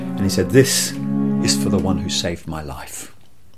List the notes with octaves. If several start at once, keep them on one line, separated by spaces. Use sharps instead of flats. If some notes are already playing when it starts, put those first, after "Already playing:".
Already playing: C3 F#3 C4
C#3 G#3 C#4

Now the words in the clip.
and he said, This is for the one who saved my life.